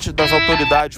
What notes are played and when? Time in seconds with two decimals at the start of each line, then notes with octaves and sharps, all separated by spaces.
0.19 E4
0.53 A5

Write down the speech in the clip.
das autoridades